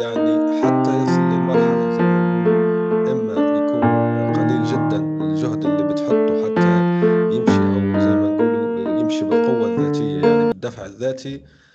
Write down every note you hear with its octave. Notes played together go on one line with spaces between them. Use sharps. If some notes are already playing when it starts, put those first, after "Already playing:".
Already playing: A#3
D#4
C3
F3
A#3
F3
A3
A3
D4
A#2
D#3
D#3
D#3
D4
A3
F3
A3
G2
D#4
A#3
D#4
A#3
D3
A#3